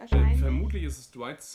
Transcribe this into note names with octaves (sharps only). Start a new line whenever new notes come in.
C#2